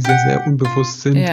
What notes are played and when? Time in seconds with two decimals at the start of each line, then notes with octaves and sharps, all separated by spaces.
0.04 G4 F#5
0.65 F4